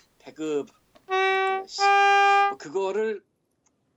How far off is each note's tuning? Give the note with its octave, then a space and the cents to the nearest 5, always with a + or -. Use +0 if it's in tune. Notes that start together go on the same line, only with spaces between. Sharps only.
G4 -40
G4 +35